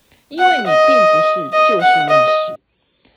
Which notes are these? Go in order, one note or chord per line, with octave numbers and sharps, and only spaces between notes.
F#5
D#5
D#5
F#5
D#5